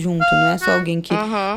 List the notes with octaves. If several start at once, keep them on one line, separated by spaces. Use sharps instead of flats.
F5
F#4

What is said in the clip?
Junto. Não é só alguém que Aham.